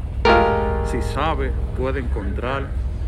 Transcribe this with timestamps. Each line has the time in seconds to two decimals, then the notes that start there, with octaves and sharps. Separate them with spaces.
0.25 G#3 A3 F4 G4 A#4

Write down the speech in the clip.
si sabe puede encontrar